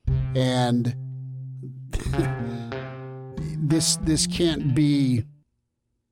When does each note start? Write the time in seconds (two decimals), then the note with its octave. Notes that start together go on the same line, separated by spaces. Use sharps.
0.07 C3
2.06 C3
2.13 C#3
2.19 C3
2.39 A#2
2.72 C3
3.37 D#3
3.70 E3
4.03 F3
4.36 E3
4.50 E3
4.60 D#3
4.69 D3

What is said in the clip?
And this this can't be